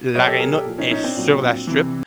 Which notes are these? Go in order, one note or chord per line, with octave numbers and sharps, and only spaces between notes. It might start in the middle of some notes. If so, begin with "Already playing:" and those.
B2 F#3 C#5 D#5
G4 A4
G#4 A#4
G4 A4
A#2 F3
C#4 D#4
C#4 D#4
C4 D4
A#2 F#3
C3 E3